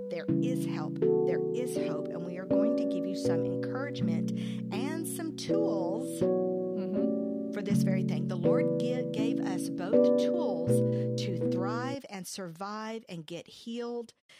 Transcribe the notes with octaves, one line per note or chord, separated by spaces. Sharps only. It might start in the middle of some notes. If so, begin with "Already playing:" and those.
Already playing: G3 B4
C#3 E3 G3 C#4 E4
E3 B3 F#4 A4
B3 D4 G4 D5
A3 C#4 F#4 B4 D5
B2 A3 C#4 F#4 B4
B2 F#3 A3
A3 C#4 F#4
E3 B3 E4 B4 D5
F#3 B3 F#4 C#5
A3 C#4 G4 D5
C#3 F#3 A3
E3 B3 E4 B4 D5
A3 C#4 E4
B3 D4 G4 B4 D5
B2 A3 E4 G4 B4
B3 E4 B4